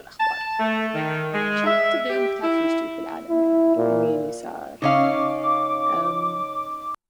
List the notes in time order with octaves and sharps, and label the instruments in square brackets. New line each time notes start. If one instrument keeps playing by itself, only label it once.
[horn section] A5
A3
D#3
G#3
E5
G4
E4
[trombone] E4
A#2
[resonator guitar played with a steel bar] C#3 C#4 F5 [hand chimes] D#4 D#5 [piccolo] D6